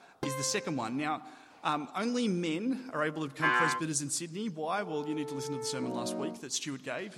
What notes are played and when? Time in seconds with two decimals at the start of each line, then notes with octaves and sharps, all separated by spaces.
0.23 C5
3.42 B2 C6
4.76 A4
5.80 F#3 A#3 D#4